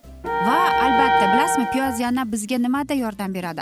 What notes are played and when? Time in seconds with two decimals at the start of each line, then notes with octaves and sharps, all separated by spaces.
0.27 A#4 G5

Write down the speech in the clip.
Va albatta bilasizmi piyoz yana bizga nimada yordam beradi?